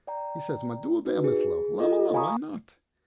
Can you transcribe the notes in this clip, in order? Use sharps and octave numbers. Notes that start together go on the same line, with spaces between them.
D5 G5 A#5
D#4 F#4 B4
G#4
F4 A4 D#5
F5 G#5 A#5 B5 C#6 D#6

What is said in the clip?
He says, Madua be'emislo, lamalo, why not?